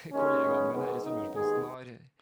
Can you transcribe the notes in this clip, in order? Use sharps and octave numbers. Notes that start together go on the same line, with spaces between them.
D#2 D#3 G#3 C#4
F#2 D#3 G#3 B3
G#2 D#3 G#3 B3
G#1 F#2 C#3 B3 D#4
D#2 D#3 G#3 B3 G#4